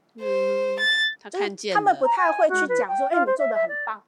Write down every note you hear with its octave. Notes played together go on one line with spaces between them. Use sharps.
C5
A6
A#5
G#5
F#4
B4
G5
F4
C5
E5
E5
D5